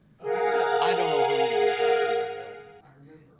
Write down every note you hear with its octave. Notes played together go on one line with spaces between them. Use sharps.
G#4 A#4 F5 F#5